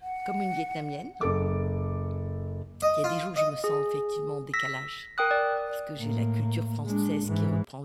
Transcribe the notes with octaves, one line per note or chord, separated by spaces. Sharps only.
F#5
F#1 A4 D6
D#5
F4
D#5
G#4
E6 A#6 B6
A#4 G5 D#6 F#6
D5
A2 A#3
G#3 D4
G#2 E3